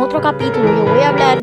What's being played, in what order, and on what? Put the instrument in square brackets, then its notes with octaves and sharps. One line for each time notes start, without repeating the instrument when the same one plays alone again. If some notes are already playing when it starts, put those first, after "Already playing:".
Already playing: [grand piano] G3 B4
C#3
C#3 A#4
A4
E3 A#4
C#3 B4
G3
A#4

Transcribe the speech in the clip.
otro capítulo yo voy a hablar